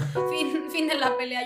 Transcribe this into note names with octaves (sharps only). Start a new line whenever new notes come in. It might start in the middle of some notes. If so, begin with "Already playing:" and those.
F#4 B4
C#5
B4